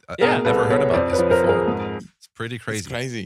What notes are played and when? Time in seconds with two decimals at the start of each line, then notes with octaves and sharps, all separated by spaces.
0.21 B2 G#4 A#4
0.45 C2 A4 B4
0.69 B2 B4 C#5
0.94 F2 C5 D5
1.12 B4 C#5
1.18 F3
1.30 A#4 C5
1.43 F2
1.49 G#4 A#4
1.68 G#2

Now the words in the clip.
I, Yeah. I never heard about this before it's pretty crazy It's crazy.